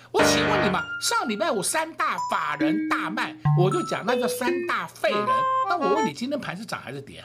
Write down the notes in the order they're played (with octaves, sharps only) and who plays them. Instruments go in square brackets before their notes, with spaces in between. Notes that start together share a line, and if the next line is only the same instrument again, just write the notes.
[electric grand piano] D2 G2 D3 D4 A#4 D#5
F6
[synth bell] B5
D#4
D3
E6
B4
F4
[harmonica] G#3
C5
G4
C#4
A4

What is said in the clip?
我请问你嘛，上礼拜五三大法人大卖，我就讲那叫三大废人。那我问你，今天盘是涨还是跌？